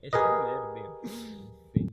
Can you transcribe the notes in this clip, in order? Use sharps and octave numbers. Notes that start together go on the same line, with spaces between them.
G4 G#4 A#4 B4 D#5